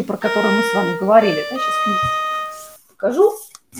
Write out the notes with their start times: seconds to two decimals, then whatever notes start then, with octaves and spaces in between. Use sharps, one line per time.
0.22 A#4
1.20 D5
1.57 D#5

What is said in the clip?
про которую мы с вами говорили. Да, сейчас книгу покажу.